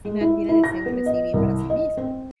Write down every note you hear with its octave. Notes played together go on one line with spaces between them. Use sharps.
G#3
E4
E4
A#6
B3
D#5
C2
D#5
C4